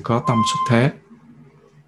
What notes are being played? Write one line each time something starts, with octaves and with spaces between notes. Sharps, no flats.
C6